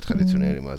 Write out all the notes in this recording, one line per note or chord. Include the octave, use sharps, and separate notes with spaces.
A#3
G3
F#3